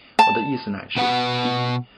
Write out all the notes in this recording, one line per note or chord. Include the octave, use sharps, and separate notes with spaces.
A5
B2 B4 F#5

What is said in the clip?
我的意思乃是：第一，